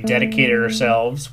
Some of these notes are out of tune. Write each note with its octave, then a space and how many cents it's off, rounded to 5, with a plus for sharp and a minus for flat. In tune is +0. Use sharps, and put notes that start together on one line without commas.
A3 +0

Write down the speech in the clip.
dedicated ourselves.